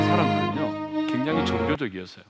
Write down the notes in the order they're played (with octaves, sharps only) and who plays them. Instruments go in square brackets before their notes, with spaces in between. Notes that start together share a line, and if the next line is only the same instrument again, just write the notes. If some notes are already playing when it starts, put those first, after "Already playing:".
Already playing: [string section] G#2 D#3 G#3 F4
D#4
D#4
F2 C#3 F#3 A#3 C#4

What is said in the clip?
사람들은요 굉장히 종교적이었어요.